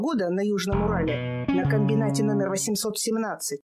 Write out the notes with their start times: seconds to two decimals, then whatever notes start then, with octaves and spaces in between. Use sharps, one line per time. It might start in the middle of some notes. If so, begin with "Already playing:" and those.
0.72 F1
1.07 B2
1.48 C#4
1.64 C#3